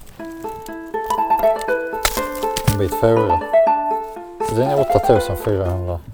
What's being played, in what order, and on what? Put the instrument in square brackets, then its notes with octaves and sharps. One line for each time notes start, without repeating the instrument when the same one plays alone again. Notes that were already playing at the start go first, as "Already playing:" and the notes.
[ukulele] E4
A4
E4
A4
B5
E4 A5
A5
F5
A4 E5
D5
E4 B4
A4
D4 C5
A4
D4
A4
D4 B4
A5
A4 D5
E5
D4 A5
A4
F4
A4
F4 G5
E5
A4 F5
G5
F4 B4
A4
F4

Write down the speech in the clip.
En bit före. Så den är 8400.